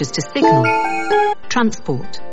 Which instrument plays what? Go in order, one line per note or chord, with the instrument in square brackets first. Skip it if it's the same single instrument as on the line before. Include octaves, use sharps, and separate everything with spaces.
[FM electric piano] E4 A4 A5
[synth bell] F6 C#7 D#7
[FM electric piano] G5
[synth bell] G#4 G#5